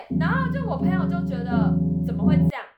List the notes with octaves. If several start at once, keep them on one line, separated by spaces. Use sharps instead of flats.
E2 C#3 F#3
E2 C#3 F#3
E2 C#3 F#3
E2 C#3 F#3